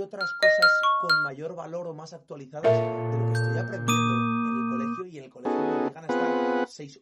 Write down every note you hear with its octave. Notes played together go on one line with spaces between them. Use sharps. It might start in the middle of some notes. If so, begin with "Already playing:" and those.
F6
D#5
F6
C#6
F6
A#2 F4 A4 A#4 C#5 E5
G6
A#3 D6 D#6 D#7
B3 C#4 D#4 F#4 G#4 A4
B3 C4 F4 G#4 B4 F#5